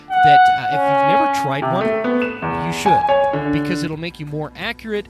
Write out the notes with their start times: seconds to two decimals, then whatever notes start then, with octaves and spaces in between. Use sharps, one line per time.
0.11 F#5
0.73 C#4
1.62 C3
1.81 A3
2.04 B3
2.22 E7
2.42 E2
2.86 G#5
3.09 C#5
3.33 D3